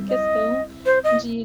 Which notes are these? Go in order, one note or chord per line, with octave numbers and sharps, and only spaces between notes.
D#5
C5
D#5